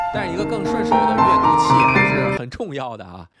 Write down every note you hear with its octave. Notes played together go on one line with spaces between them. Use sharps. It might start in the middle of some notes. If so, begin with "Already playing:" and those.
Already playing: F5 A5
F1
D#3
D#2
A3 G5 A#5
F1 A5 C6
D#3 A#5 D6
C6
C3 A#5 D6
D#7
D7
G3 A6 C7